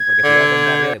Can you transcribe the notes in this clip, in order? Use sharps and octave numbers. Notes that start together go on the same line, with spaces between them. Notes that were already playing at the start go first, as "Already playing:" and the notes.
Already playing: G#6
D3
G#6
G6
G#6